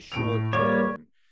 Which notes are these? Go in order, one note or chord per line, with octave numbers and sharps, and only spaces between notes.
A2 D7 F7
G3 A#3 C#5 D6